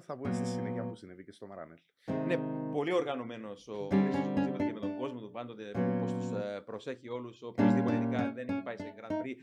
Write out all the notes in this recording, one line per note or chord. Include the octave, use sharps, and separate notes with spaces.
A#2 F#3 B3
C3 D#3 G#3 C4
D3 G3 C4 C#4
C#4
C#4
D4
D4
A#2 F#3 B3 C#4
A#2 G3 A#3 C#4 D4
D4
C#4
C#4
D4
D#4